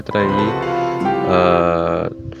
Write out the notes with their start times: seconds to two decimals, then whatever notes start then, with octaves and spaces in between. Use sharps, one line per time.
0.11 B5
0.20 C#2 C3 F3 G#3 C5 C6
0.29 B4 B5
0.39 A4 A5
0.48 F#4 F#5
0.62 F4 F5
1.05 G4 G5